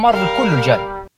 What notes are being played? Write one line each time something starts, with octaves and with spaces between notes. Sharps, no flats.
G3 A#4 F5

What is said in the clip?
مارفل كله الجاي.